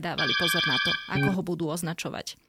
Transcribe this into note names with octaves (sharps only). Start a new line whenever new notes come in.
D6 G6 G#6
C#3 G5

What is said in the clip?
dávali pozor na to, ako ho budú označovať.